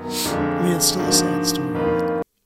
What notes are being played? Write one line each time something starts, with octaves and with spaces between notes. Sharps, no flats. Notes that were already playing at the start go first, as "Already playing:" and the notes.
Already playing: F#2 D#3 F#3 B3
F2 D3 G#3 D4 F4
G#2 F3 A#3 D4 F#4
F2 D#3 A#3 F4 B4